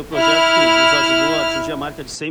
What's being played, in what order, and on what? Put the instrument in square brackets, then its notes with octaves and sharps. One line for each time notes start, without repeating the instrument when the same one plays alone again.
[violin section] E4 F6